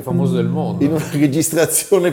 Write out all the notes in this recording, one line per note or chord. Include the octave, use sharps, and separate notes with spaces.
B2 F3